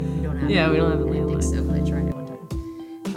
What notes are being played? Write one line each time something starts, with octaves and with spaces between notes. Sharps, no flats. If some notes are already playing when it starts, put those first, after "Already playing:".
Already playing: D2 D3 F3 A4
D2
D4
D3 F3 D#4
F4
G4
D2 A4
G4
D3 F3
A4
D2
D3 F3